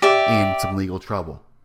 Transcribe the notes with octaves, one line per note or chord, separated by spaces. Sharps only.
G4 D5 E5